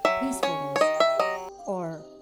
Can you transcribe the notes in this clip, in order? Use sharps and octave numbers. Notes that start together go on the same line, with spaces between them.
F#3 E5
C#4 C#5
C#5
D#3 D#5
E5
F#3 D#5